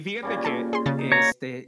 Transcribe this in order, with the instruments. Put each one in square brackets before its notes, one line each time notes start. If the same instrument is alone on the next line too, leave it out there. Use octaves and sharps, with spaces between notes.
[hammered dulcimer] A#2 C#3 G3
[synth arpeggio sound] A4 A5
G#4 C6
C#3 A6
[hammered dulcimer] D#4
[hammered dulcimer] A#3 [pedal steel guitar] C#5 A#5